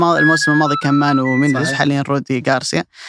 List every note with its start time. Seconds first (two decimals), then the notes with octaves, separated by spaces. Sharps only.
0.17 G#6
0.41 G#6
0.65 E6
0.83 F#6
0.88 E6
1.25 B6
1.55 G#6
1.61 A6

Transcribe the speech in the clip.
الموسم الماضي كان مانو مينديز حاليا رودي غارسيا.